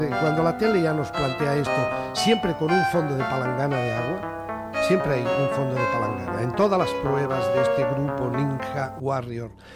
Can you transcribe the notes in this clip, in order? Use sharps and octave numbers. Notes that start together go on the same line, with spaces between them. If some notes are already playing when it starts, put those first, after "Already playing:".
Already playing: B2
G3 F5
B3
D#4 F5
E3
F3 E5
A#3
C3 D#5
C3
A3 F#5
D4
F4 G5
F#3
A3 F5
D4
F#4 D#5
E3
E3
A3
C#4 D#5
C#3
F#3 C#5
A3
C#4 C5
B2
F3
G#3
C#4 B4
C3
F#3 C#5
A#3
D4
C#3
A3
C4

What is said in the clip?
cuando la tele ya nos plantea esto, siempre con un fondo de palangana de agua, siempre hay un fondo de palangana. En todas las pruebas de este grupo Ninja Warrior,